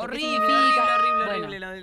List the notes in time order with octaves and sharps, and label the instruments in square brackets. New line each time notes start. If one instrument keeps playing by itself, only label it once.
[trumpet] D#5